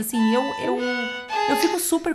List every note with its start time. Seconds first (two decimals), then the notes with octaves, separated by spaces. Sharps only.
0.13 A5 B5
0.75 B3 F#5
1.29 G#4 A5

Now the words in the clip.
Assim, eu. eu eu fico super.